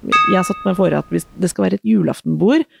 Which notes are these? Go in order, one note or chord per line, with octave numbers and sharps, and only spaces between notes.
D#6 G#6 C#7 E7